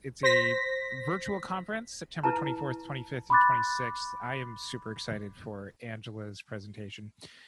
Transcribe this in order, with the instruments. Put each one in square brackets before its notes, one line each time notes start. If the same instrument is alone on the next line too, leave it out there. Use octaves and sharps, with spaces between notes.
[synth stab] C5 A#6 B6
[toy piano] E4 B4 A5 A#5
[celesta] B5 C6 D6 F#6 A6